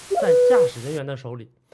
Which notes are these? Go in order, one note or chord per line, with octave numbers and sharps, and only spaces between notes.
G4
F5
C#5
B4